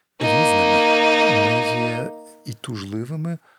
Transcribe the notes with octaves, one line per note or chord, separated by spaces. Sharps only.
A#3 D#4